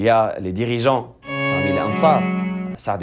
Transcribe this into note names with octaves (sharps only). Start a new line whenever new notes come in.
C#3 C#5
F#3 G#3